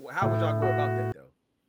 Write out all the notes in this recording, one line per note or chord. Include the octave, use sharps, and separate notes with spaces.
A2
F#4